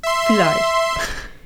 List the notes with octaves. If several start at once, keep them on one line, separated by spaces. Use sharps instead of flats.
E5 C6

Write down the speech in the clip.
Vielleicht.